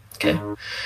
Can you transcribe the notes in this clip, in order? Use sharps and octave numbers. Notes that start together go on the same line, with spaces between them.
G#2